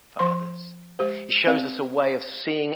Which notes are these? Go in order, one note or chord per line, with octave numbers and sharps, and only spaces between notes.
F3 C5 C6
G#3 G4 C5
C4 G4 D5 F5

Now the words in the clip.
for others. He shows us a way of seeing